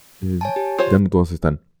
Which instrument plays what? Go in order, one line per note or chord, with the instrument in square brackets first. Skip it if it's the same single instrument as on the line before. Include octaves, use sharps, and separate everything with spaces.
[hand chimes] C#5 G#5 A5
G4
[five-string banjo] F4 C5 C#5